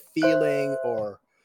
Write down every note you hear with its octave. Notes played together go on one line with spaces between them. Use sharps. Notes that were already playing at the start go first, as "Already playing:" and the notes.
C5 E5 F#6